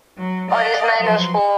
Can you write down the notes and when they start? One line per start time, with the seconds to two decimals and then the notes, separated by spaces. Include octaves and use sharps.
0.18 F#3
0.50 D5 D#5 F5 F#5
0.99 F3 F#3 B4 C6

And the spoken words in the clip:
ορισμένους που